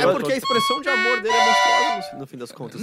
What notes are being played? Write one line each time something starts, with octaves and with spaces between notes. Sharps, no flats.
C#6
F#4
D5 F5 F#5 B5